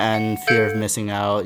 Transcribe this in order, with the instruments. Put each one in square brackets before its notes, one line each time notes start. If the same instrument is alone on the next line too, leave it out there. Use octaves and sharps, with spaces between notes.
[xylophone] F#5
A4 F5 G6 G#6 C#7 D7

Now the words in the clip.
and fear of missing out.